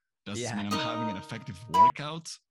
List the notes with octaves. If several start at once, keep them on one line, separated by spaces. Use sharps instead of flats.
D#4 A#4 D#5 D#6
E4 B5